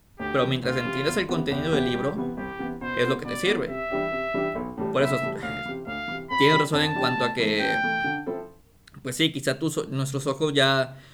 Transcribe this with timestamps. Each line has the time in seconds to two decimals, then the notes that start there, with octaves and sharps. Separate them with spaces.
0.19 D2 G4
0.41 C3 E3
0.63 D2 F4
0.85 C3 E3
1.07 E2
1.28 C3 E3 B3 E4
1.50 E2 G4
1.72 C3 E3 B3 E4
1.94 C2
2.16 C3 E3 B3
2.37 C2 G4
2.59 C3 E3 B3
2.81 B2 C5
3.03 B3 F4 A4
3.25 B2 D5
3.46 B3 F4 A4
3.68 C3 E5
3.90 E3 G3 D4 G4
4.12 C3
4.34 E3 G3 D4 G4
4.55 B1
4.77 A2 E3 G3
4.99 B1 E5
5.21 A2 E3 G3
5.43 D2 F5
5.65 C3 E3
5.87 D2 F5
6.08 C3 E3
6.30 F2 B5
6.52 E3 G3 D4 G4
6.73 F2 A5
6.95 E3 G3 D4 G4
7.17 A2
7.39 E3 A3
7.60 A2 G5
7.83 E3 A3
8.04 D3
8.26 F3 C4 E4 A4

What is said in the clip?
pero mientras entiendes el contenido del libro, es lo que te sirve. Por eso, tienes razón en cuanto a que pues sí, quizá nuestros ojos ya,